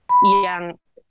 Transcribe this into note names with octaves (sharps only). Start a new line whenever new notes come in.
B5